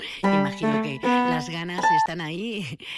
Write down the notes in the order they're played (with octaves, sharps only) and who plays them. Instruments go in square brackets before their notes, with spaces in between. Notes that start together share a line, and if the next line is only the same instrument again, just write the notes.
[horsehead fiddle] G3 [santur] B5
[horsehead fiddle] A3
B3
[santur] B5
A5